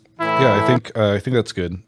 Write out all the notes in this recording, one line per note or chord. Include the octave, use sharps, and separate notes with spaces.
A2 E3 E4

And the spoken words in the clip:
yeah. I think uh, I think that's good.